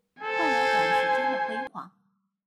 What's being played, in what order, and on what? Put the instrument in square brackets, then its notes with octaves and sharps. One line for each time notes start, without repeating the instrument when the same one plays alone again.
[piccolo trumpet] A4 [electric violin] C5 G#5